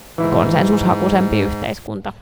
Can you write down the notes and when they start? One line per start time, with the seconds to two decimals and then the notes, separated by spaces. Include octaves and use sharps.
0.18 G#2 E3 E4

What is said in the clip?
konsensushakuisempi yhteiskunta.